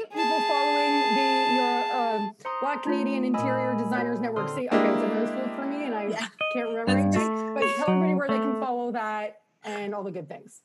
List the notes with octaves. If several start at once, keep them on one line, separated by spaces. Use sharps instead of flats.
G#4 A5
C5 A#5 C6 D#6 C#7
A3 D#4 F4 C#5
A#2 D#5 G#5 B5 E6
F#4 C#5
D3 C4 A4 C6 D#6 F6
G#3 A#3 D4 E4 G4 D#5
D#5
G2
A3
C#5
F#3
A3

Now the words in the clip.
let people following the your uh, Black Canadian Interior Designers Network. See, okay, it's a mouthful for me, and I Yeah. can't remember That's anything. just- but tell everybody where they can follow that and all the good things.